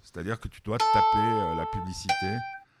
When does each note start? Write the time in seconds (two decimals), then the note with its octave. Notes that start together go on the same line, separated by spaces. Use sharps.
0.80 A4
2.09 G5